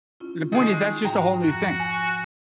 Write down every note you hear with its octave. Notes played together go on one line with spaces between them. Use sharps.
C#4 E4 F4
D#3 G#3
G#2 F3 F#4 G5 A#5
F2 F3 F#4
G#5